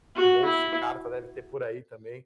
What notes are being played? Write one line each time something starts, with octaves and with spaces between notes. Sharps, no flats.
F#4
E4